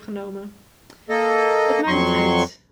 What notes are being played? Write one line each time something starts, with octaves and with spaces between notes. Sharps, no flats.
A#3 A4 D#5
F2 F#3 C6 C#6